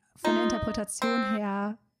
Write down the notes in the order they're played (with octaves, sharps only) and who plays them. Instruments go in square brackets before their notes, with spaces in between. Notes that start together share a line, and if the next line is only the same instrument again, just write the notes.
[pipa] D#4 [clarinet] F4
[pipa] C4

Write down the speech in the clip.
von der Interpretation her